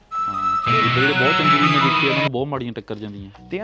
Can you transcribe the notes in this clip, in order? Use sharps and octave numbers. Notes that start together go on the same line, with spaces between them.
E6
D#6
E6
D#6
B2 E6
E6
F#3 F#6
F#3 E6
E3 E6
E3 D#6
D#3 B5
D#5